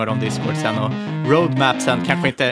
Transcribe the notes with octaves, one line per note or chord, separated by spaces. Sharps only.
C3
G#3
D#3
D#4
C3
G#3
D#3
D#4
C3
D#4
C4
F3
F3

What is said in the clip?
av de Discordsen och roadmapsen kanske inte...